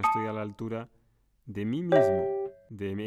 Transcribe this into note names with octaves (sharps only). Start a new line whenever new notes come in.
A5 D#6 C#7
G4 C#5 E5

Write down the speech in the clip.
estoy a la altura de mí mismo, de